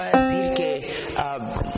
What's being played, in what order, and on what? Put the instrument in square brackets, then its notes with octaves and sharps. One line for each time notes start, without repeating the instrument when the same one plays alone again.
[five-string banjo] C4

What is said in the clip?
a decir que ah,